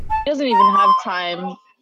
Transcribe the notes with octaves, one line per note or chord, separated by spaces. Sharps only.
A5
A#5
C6
D6
C6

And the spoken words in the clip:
He doesn't even have time